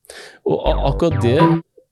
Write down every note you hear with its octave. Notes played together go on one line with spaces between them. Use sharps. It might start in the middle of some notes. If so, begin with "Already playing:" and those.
G1
G2
D#3 E3 E4 B5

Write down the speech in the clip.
Og akkurat det